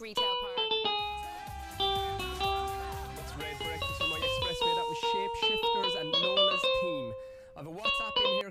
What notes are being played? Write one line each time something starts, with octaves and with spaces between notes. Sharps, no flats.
B4
A4
A4
G#4
G4
F#4
G4
G#4
G#4
C#5
C#5
C5
B4
A#4
A#4
A4
A#4
B4
C#5
C5
D5
C#5
C5
C#5
B4
C5